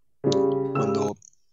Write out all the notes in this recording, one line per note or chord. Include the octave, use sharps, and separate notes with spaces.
C#3 G3
C#3 G3 E6